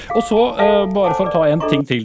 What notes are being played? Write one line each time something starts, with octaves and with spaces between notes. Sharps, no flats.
G#4 F5
G#5 A5
A4 E5 F5 G#5 A5
C5 C#5 F#5 G#5 A5 D6
G#4 B4 D5
D4 G#4 A4 D#5 A#5 C#6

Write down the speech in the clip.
Og så, uh, bare for å ta en ting til.